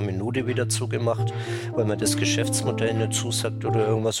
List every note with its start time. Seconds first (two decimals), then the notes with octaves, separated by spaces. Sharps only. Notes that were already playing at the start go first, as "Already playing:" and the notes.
Already playing: A2 A4
0.35 A2
1.18 A#2 G4
1.46 F4
1.73 D#4
2.01 A2 D4
2.22 D4
2.42 C4
2.63 A3
2.84 A2 C4
3.66 A#2 G4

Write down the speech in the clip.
Minute wieder zugemacht, weil mir das Geschäftsmodell nicht zusagt oder irgendwas.